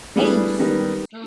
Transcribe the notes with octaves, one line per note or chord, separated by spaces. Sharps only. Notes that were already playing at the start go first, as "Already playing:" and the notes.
G3 A3 B3 D4 E4 G#4
D#3 G3 B3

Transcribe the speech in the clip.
É isso. Uhum.